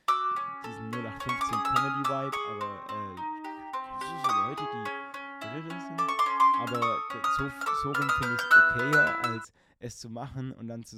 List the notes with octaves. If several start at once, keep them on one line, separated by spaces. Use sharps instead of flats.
F#4 D6 E6
C#4
A4
C#4
C#4
C#6
D6
G#4 D#6
E6
C#4 D#6 F6
C#4 D6 E6
G#4 C#6 D#6
C4
C4
D#4
G4
C4
G4
D6
E4 C#6 D#6
G#4
C#4
C#4
E4
C#4
A4 D6
C#6
C6 D6
C#4
C6 D6
C#4
F6
E6
A4 C#6 D#6
C#4
D#6 F6
C#4
F6
A4 D6 E6
B3 F6
E6
D#6 F6
B3 F6 G6
G6
E4 E6 F#6
B3
E6 F#6
E4
E6